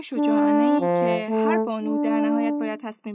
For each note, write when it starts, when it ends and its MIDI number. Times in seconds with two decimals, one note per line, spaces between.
0.18 0.78 62
0.80 1.16 53
1.29 1.61 57
1.82 2.79 62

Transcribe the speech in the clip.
شجاعانه ای که هر بانو در نهایت باید تصمیم